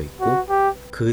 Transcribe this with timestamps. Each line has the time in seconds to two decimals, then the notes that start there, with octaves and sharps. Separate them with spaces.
0.21 F#4
0.49 G4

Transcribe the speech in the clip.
있고 그